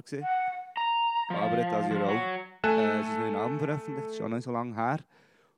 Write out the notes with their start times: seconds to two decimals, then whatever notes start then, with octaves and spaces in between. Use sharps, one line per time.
0.22 F#5
0.77 A#5
1.30 F3
1.91 F3
2.09 F#3
2.64 A3 A4 G#5 F#6 E7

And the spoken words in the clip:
Der Faber hat dieses Jahr auch äh, sein neues Album veröffentlicht, das ist auch noch nicht so lange her.